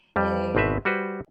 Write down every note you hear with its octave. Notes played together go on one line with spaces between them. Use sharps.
F2 G3
G#1 B2 C4 B4 E5
G3 F#4 B4 C5